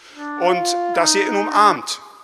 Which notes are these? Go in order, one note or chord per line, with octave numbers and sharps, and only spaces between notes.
D4
F4
D#4
D4